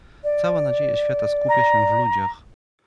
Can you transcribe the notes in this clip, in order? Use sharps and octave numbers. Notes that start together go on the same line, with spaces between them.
D5
A#5